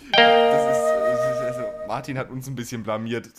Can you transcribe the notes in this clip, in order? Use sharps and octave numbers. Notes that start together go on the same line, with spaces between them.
A#3 D#5 G5